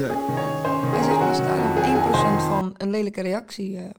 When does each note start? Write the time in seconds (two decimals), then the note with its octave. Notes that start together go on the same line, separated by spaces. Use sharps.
0.09 C#4 G#4
0.29 D#3
0.37 C#5
0.46 D#3
0.65 C#4 C5
0.83 D#3
0.93 G#4
1.02 C#4 A#4
1.11 G#4
1.21 F#3 F#4
1.39 D#3
1.48 F#4
1.58 F2
1.77 F#3 G#4
1.95 F2 G#4
2.13 D#3 C5
2.32 F2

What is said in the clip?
Nee. Hij zegt, en als daar dan 1% van een lelijke reactie